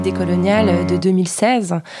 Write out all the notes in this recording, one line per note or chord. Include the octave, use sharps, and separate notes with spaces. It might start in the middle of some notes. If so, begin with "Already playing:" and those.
Already playing: F#2
F#2